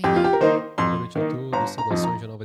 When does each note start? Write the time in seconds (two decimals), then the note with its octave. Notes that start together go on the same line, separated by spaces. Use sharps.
0.04 F2 G4
0.16 F4
0.24 G4
0.33 A#4
0.41 D#3 A#3 D#4 C5
0.78 F2 C6
1.15 D#3 A#3 D#4
1.53 G1 A#5
1.78 A#5
1.90 F2 F3 D#4
2.04 A#5